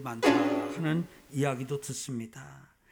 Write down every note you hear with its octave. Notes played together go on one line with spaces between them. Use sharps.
C#4 D4 F4 F#4 G#4 B4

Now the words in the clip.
많다 하는 이야기도 듣습니다.